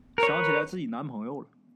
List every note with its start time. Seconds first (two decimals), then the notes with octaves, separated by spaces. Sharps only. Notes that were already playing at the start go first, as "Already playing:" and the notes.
0.18 A#4
0.23 C#5
0.28 B4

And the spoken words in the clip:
想起来自己男朋友了。